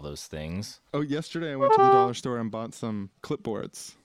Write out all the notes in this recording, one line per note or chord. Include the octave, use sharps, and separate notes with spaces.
C#5
A4
G4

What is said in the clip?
those things oh, yesterday I went to the dollar store and bought some clipboards.